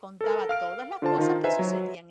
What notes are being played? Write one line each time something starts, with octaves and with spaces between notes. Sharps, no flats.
A4 A#4
F5 F6 D7
D3 F4 C5 A5
D#3 D#4 F4
B4 C5 D#5 E5 G#5 A#5
F#3